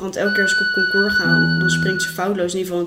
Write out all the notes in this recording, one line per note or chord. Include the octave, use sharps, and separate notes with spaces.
F#6
E2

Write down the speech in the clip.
Want elke keer als ik op concours ga, dan springt ze foutloos in ieder geval